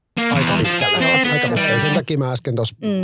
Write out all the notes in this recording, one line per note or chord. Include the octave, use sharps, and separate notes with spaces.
A#3
E2
F3
G#4
C4
B3
G3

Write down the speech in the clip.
Aika on, pitkälle. Joo, pitkälle aika pitkälle. Joo. Sen takia mä äsken tuossa mm.